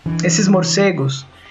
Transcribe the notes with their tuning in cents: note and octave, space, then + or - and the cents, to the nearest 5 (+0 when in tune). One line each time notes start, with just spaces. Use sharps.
E3 +0 D4 +0